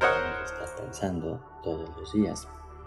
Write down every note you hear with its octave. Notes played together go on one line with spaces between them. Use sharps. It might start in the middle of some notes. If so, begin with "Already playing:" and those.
A#4 C5 C#5 D#5 F#5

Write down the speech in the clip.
debamos de estar pensando todos los días.